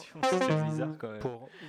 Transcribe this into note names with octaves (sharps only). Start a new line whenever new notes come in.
C4
F#3
C4
D#3